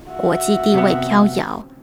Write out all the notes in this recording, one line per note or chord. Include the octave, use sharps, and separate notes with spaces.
F#4 E5
C3 B3